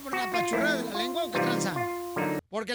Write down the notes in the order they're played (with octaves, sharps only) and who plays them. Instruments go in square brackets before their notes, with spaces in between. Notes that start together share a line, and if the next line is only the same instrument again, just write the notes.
[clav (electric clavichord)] F#4
F4
F3 A3 C4 E4
F4
C3 E3 G3 C4 D#4 F4
F4
D3 F#3 A#3 D#4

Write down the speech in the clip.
¿Por la pachurrada de la lengua o qué tranza? Porque